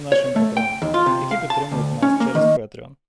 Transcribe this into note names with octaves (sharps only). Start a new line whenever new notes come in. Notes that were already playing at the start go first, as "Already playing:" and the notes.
C#5
A3
G5
D#2
F4
C3
F5
A5
D2
C#4
A#3
D#3